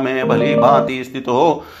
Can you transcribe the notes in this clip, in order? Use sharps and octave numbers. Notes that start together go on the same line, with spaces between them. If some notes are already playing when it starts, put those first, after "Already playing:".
D#3 A3 C4 A#4
D5
D5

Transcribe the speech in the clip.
में भली भांति स्थित हो,